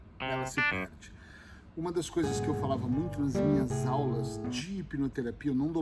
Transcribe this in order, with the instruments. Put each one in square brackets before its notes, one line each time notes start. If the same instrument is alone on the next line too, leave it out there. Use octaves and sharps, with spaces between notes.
[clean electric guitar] C3
D4
F#2
[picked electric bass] G2 A#2 C#3 [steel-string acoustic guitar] G#4 F#5
[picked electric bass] G1 [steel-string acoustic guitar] A#2
[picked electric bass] D#2 D3 A#3 [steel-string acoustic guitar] G3 A3
[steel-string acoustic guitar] A2 G#4 [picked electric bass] C3
[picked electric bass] B1 F2 B3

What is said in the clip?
ela se perde. Uma das coisas que eu falava muito nas minhas aulas de hipnoterapia, eu não dou